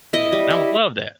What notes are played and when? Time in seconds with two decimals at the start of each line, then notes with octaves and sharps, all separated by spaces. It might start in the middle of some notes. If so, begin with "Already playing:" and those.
0.13 E4 D#5
0.32 G3
0.50 E4